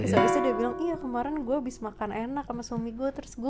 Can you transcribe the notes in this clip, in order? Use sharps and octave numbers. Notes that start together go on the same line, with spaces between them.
E4 F#4 D5 F5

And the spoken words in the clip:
Terus iya. habis itu dia bilang, iya kemarin gue habis makan enak sama suami gue Terus gue